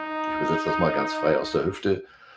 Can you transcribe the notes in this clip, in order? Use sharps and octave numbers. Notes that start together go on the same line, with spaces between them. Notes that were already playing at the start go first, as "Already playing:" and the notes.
Already playing: D#4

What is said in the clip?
Ich übersetze das mal ganz frei aus der Hüfte.